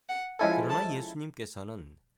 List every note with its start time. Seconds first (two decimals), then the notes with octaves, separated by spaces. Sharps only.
0.09 F#5
0.39 F3 G#3 C#4 E4 A4 G#5
0.70 A5